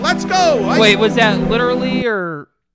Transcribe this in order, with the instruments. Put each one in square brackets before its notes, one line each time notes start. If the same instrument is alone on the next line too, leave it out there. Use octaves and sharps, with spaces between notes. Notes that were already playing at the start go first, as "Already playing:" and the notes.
Already playing: [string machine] E3 G3 B3
C5 D5
A#4 C5